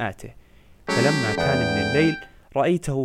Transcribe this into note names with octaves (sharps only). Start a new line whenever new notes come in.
F#3 G#3 C#4 G4 A4 C#5
E2 B3 G5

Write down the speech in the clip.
آته. فلما كان من الليل رأيته